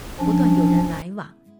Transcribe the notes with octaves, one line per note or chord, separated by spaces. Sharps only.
F3 C#4 D4